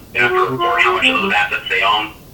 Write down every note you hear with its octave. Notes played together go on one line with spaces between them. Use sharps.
B2
F#4
C3
F4
F#4
C4
G3